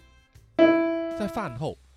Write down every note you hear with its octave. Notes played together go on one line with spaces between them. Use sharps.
E4